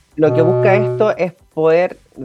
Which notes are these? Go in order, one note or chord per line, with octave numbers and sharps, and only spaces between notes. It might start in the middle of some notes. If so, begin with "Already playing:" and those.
B2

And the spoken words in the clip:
Lo que busca esto es poder